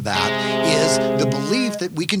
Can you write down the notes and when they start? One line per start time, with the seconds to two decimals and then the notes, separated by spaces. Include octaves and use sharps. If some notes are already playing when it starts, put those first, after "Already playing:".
0.15 C3 G#3